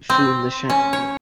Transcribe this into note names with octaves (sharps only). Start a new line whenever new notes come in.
C4
C#4
C#5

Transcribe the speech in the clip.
Foon the shat-